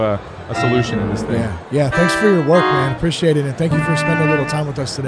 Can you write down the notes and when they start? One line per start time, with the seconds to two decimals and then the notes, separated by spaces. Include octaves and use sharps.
0.53 A#2 E4 F5 G5 E6 A#6
0.89 A1 D#2 G#2 A3
1.92 E4 G4 D5
2.53 D#4 F#4 G#4 F5 C6
3.71 D#3 B3 D4